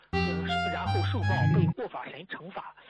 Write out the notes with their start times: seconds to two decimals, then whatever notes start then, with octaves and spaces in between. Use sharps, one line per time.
0.13 F2 G4
0.49 F5
0.86 G2 G5
1.22 G#2 G#5
1.32 C3
1.41 D#3
1.51 F3